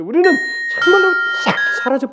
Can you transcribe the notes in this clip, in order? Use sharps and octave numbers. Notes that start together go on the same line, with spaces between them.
A#6
F6
G#6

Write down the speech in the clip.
우리는 정말로 싹 사라져